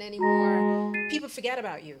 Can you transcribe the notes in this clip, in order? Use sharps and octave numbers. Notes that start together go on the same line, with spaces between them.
G#3 F#4 A#5 A#6
A6 C7 D#7